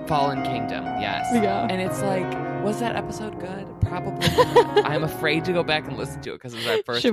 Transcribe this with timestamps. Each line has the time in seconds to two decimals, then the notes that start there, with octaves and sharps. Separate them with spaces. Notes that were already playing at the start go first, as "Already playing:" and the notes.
Already playing: C2 C3 D#3 D#5
0.11 F#5
0.36 C2 C3 D#3 F5
0.86 A#1 A#2 F#5
1.03 F5
1.19 F#5
1.35 A#1 A#2 F5
1.85 C#2 C3 D#3 D#5
1.98 C5
2.10 A#4
2.22 F#4
2.35 C#2 C3 D#3 F4
2.86 A#1 G#2 D#3
3.36 A#1 G#2 D#3
3.85 C#2 C3 D#3 F4
4.35 C#2 C3 D#3 D#4
4.51 D#4
4.68 C#4
4.85 C2 A#2 G#4
5.01 F#4
5.18 F#4
5.35 C2 A#2 F#4
5.85 D#2 C#3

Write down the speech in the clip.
Fallen Kingdom, yes. Yeah. And it's like, was that episode good? Probably not. I'm afraid to go back and listen to it because it was our first Should